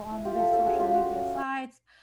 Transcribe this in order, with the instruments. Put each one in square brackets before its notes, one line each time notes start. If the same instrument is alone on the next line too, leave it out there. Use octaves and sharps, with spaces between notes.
[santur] E4
F4 G4
A3
G4 A4
C#4 G4 A4
F#4 G#4
C#4
F4 G4
A3 F#4
C#4